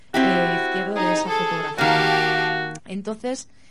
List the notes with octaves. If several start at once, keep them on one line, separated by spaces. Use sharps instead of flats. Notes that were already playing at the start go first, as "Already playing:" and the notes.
C4 E4 F#4 G4
D#4 G#4
G#4 A4
D#3 A#3 F#4 G4 F5 A5